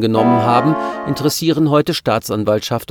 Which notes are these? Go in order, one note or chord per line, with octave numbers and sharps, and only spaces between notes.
G3 B3 E4
A3 C#4 F4 D#5
A3 C#4 F4 D#5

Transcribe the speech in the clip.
genommen haben, interessieren heute Staatsanwaltschaft